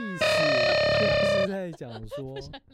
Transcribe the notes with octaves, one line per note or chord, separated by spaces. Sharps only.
D5 D#5